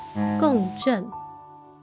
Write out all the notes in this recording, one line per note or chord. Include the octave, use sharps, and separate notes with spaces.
G#2